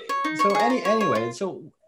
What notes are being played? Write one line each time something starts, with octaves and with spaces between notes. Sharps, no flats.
C#5
D#4
C#5 C#6
C#6
G#4 A#5
F4
C#5
C#5
F4